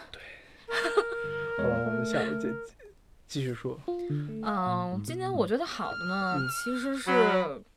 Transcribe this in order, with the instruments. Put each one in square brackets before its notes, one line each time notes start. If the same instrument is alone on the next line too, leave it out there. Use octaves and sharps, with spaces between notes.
[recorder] A#4
[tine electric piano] G1
E2 G#3 C#5
A3
[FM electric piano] F4
D3
A3
F5
A#2
G#2
B2
G#2
[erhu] F6
[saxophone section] F#3 [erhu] B5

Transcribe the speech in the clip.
对，好吧，我们下继继续说。嗯，今天我觉得好的呢，其实是